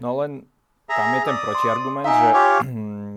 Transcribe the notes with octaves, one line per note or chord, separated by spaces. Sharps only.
G#4 E5 A#5
D5 D#6
C6
D#4 E5 F5 G#5
F4 G4 C#5